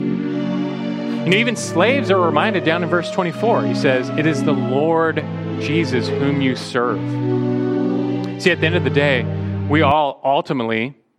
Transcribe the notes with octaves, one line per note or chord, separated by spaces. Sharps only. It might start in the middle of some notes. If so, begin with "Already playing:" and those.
Already playing: C#3 F#3 A#3 D4
D5
A2 F#3 A3 D5
D#5
D#5
B2 G#3 C#4
E5
G#2 E3 A3 C4
A4
G#4
B2 F#3 B3 D4
F#4
G4
G2 D#3 G3 A4